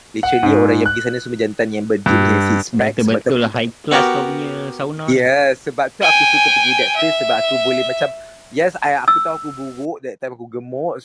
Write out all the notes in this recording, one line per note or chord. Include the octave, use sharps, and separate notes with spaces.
F#5
G#2
F#6
G2
B3 F#4 G4 A#4
G5 G#5
E5
E6